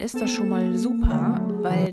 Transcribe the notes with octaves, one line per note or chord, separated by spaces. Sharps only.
B3 C4 A4 E7
A#3 A4
D3 F#3 A3
G#4
C#3 E3 F3